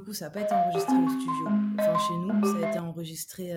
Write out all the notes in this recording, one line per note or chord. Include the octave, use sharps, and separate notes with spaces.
D#5
F5
G4
C4
C#6
C6
G#3
D#5
C6
G#3
G4
E5